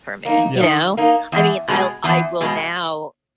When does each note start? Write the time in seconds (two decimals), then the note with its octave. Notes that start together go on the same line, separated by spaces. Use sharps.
0.25 A#3 D#4
0.60 D#3
0.97 A#3 D#4
1.32 E2
1.68 B2 G#3
2.04 E2
2.41 B2 G#3